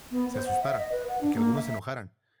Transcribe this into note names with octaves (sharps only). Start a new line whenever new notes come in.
B3
C5
F#5
E5
D#5
B4
F#5
D4
A#3
E5